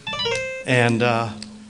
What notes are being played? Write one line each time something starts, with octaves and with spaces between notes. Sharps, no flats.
A5
D5
B5
A#4
C5